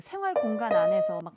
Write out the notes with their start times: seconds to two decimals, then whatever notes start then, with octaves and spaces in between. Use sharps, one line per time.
0.36 D5
0.71 D#5